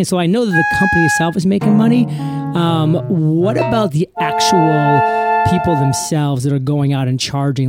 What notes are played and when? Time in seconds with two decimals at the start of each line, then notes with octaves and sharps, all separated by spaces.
0.53 G#5
1.61 D3 D#3 F#3 A#3
2.18 C#4
2.64 B2
3.39 B2
3.59 E5 A#5
4.17 A3 F5 A5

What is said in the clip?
And so I know that the company itself is making money. Um, what about the actual people themselves that are going out and charging?